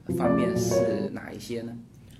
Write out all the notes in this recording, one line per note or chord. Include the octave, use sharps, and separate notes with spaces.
F3
A3 D5
F#3
A#2
A#3 C#5
G3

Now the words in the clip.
方面是哪一些呢？